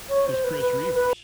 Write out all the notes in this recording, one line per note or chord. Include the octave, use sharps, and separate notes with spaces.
C#5
C5
B4
B4
B4